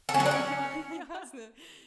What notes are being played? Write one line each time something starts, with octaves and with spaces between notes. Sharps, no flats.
A4
C#4
F#3
D4
C#4